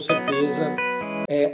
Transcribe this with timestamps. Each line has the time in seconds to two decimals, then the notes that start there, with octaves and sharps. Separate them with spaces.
0.09 F#3 B3 D#5
0.28 D#5
0.32 C#5
0.78 B4
1.01 E3 G#3 C#4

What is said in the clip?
certeza, é,